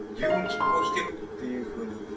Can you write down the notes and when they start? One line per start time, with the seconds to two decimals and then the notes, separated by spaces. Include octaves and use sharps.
0.22 D#5
0.30 F5
0.46 F5
0.60 C6